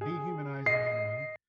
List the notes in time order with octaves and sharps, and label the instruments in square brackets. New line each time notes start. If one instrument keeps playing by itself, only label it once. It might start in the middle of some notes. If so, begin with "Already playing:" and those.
[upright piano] G#4
[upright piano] D#5 [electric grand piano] C7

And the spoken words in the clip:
dehumanize an enemy